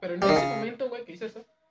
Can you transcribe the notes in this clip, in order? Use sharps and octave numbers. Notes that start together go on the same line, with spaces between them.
G3
D#3
C#3